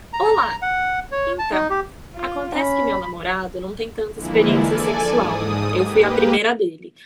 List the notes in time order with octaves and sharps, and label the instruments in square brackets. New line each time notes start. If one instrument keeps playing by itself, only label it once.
[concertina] A#5
F#5
C#5
A5
D#4
G4
[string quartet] F4
[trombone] C#4 [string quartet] B5
[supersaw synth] D3 E3 F3 G#3 A#3 E4
A4 D5 G#5
G#2 D#6
A#3 G4 B4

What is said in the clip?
Olá! Então, acontece que meu namorado não tem tanta experiência sexual. Eu fui a primeira dele.